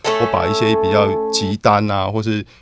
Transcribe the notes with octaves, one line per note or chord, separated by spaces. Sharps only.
A3 C#4 A4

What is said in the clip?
我把一些比较急单啊，或是